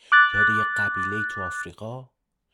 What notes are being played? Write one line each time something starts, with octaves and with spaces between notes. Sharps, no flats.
D6 F#6 A6